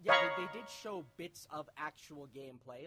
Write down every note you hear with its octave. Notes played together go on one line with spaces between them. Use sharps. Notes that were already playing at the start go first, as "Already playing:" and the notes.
C#5 D#5 F5 A#5 B5 C#6